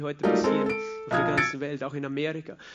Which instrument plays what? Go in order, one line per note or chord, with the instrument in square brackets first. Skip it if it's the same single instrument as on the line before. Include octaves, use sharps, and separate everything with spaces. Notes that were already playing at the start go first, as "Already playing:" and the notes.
[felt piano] F#3 G3 A3 A#3 D#4 F4
G#3 C4 A4 A#4
A4 D7
B1 F3 D#6 F6 G#6
E6 G#6 A6 C#7 D7